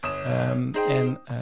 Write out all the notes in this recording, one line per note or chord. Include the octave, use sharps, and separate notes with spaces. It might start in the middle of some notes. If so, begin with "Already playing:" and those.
G1 C#5 D#6 E7
D#4 G#4 C5 G5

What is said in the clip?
Um, en